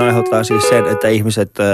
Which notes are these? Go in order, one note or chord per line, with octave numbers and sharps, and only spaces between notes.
F#4
G#4
G#4 B4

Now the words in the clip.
aiheuttaa siis sen, että ihmiset äh,